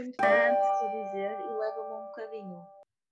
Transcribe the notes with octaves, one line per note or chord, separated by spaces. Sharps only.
D5 G5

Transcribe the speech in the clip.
é muito portanto, a dizer e leva-me um bocadinho